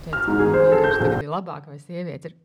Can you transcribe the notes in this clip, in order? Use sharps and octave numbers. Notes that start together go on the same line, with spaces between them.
F6
G#2
G#4
C5
A4
G6
A#1